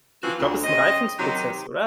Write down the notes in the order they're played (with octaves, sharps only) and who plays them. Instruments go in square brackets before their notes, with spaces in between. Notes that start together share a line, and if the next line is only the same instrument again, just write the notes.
[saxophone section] E3 F3 C4 F4 F#4
D2
C#3 C4 D#5
C3 D#3 F#3 D#4